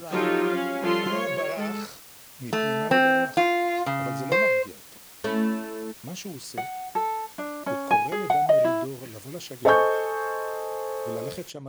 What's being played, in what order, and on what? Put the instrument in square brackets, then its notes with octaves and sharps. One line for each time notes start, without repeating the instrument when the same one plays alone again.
[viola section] F3 F#3 D#4 F4 G4 A4
C#4 F5
F3 G3 F4 A4 C6
C#5
G#3 A4
[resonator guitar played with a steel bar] A3
C4
F4
C#3
C5
[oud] A3 C#4 E4
[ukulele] F#5
A4
D4
C#4
G#5
G#4
F#5
D#5
E4
[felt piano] A4 C5 D#5 G#5 C#6 G6